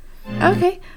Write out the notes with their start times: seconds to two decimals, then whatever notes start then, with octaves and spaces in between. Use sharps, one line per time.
0.22 A#2 F3 G#3 C4 A5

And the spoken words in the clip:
Okay.